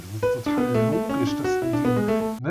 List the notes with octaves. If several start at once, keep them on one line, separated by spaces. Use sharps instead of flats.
B4
D4
B3
A3
A3
C#4
D4
F#4
E4
D4
B3
G#3
A3
A3